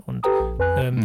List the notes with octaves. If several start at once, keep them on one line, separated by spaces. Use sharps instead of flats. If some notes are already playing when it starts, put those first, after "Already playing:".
G4 A4 B4 G5 A#5 D#6
A#1
F2 B4 G#5 F#6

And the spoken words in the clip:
Und ähm, mhm.